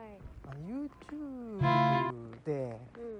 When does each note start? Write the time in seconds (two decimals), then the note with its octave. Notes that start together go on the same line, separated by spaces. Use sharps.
1.61 C#3 A3 E4 F4